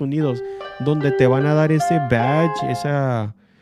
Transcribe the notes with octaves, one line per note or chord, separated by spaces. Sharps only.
G4
D5 G5
G4
D5 G5
F4
G#4 C5
F4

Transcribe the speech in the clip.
Unidos donde te van a dar ese badge, esa